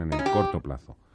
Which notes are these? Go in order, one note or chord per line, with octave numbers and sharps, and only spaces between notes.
D#4
C#4
G4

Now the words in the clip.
en el corto plazo.